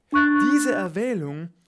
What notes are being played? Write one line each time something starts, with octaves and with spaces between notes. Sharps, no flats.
D4 C#6 F#6 A6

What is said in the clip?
Diese Erwählung